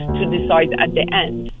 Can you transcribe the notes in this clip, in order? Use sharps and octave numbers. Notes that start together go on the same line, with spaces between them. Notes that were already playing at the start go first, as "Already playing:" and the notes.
Already playing: D3
D2
B3
D2
B3
A#2
F3
F3
F3
A#2